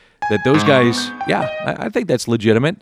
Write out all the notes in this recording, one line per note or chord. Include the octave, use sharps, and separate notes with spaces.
G#5
G#2
C#6
B3
G6
G5
D#5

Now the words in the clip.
that those guys, yeah, I, I think that's legitimate.